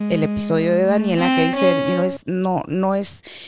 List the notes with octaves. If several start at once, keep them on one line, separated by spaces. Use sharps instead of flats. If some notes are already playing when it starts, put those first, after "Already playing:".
Already playing: G#3
A3
C4
C#4